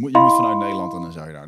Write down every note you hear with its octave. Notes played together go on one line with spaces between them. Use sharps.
E4 D#5 F5 B5 C6